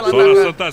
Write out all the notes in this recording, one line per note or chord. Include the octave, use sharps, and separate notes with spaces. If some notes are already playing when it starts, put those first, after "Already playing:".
F#4
G4